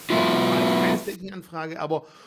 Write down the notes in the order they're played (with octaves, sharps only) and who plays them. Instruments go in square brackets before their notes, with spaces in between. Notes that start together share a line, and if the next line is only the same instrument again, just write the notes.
[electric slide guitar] F#3 G#3 B3 E4 F4